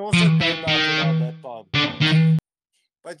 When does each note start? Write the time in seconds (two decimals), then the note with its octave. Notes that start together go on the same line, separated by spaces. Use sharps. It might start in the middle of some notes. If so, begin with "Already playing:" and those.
0.13 F3
0.41 E3
0.67 D#3
1.75 D3
2.01 D#3